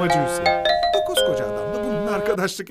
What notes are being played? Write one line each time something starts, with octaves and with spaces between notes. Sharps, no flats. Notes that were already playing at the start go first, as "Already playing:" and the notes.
Already playing: F3
F5 G#5
D#5 G5
D#5
F5
F5
D#5
G#3 C5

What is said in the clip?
Hacı Hüseyin. O koskoca adam da bununla arkadaşlık